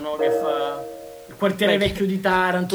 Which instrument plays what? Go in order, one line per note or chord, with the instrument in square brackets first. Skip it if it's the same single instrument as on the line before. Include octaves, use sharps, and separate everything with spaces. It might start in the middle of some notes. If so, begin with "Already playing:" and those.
[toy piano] E4 A#4 C#5 D#5 F5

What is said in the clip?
no? Che fa... Il quartiere Beh, chi- vecchio di Taranto.